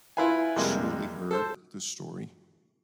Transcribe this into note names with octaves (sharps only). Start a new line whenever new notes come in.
E4 F4 B4 F5 G#5
F2 C3 G3 G#3 A#3
A4 C5